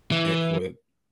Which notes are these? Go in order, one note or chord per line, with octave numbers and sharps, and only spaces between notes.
E3